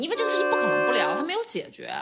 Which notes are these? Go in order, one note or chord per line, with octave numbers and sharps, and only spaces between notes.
D4 F#4 C5 D5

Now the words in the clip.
因为这个事情不可能不聊，它没有解决。